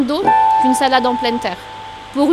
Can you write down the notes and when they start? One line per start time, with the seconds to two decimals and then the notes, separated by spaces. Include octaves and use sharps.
0.22 B4 G5 A5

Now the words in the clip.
d'eau qu'une salade en pleine terre, pour